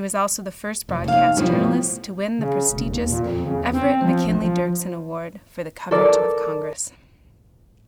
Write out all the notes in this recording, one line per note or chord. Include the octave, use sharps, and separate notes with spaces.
F1
D#2 F5
G2 B2 E3 F3 G3
A2
C#3
E1
D#2
A#2
F2
C#3
E2
C4
F3
A#1
F3
A4 A#4 D5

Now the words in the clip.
was also the first broadcast journalist to win the prestigious Everett McKinley Dirksen Award for the coverage of Congress.